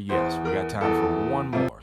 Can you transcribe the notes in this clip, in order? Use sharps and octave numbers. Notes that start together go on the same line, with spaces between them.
E2 E3 C5
A#4
E2 E3 A4
C3 F3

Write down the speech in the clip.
Yes, we got time for one more.